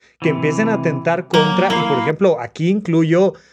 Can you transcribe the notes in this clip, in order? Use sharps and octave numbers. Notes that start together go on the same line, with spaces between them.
C3 E3
F#3 A#3
A#3 E4 A#4 F5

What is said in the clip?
que empiecen a atentar contra, y por ejemplo, aquí incluyo,